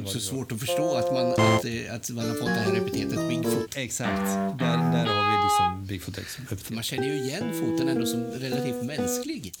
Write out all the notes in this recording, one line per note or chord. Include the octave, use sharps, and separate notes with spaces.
F3
F2 A2 C6
D4 A4
A#2 F#3 G#5
F#3 G4
C#2
E3 D#5 A#5
A#2 E4 A4
G2
E2
G#4
G4
E3
A#3
B3
B3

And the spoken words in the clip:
det inte så svårt att förstå att man, att, eh, att man har fått det här epitetet Bigfoot. Exakt. Där, där har vi liksom Bigfoot-epitetet. Man känner ju igen foten ändå som relativt mänsklig.